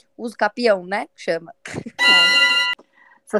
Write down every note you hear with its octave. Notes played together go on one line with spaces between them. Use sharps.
B5 F6